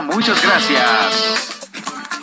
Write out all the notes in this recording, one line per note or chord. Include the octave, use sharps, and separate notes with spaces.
A#3
B3
A#3
A3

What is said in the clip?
Muchas gracias.